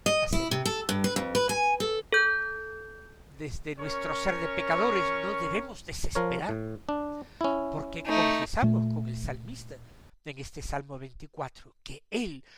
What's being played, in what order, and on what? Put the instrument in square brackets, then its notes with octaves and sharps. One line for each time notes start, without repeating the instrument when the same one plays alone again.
[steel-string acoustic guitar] D#5
E4
C3
A4
G2
B4
F2
B4
G#5
A4
[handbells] A4 G6
[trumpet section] C#4 A#4 C#5 C#6
[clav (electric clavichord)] F3 A#4 C#5
A2
D4
C#4 E4
[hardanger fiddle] A3 D#4
[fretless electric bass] A#2 A3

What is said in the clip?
a ser humilde. Desde nuestro ser de pecadores no debemos desesperar, porque confesamos con el salmista en este Salmo 24 que Él,